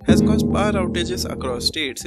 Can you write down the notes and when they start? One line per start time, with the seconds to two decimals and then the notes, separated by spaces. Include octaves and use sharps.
0.07 E1 D#2 D#3 G#3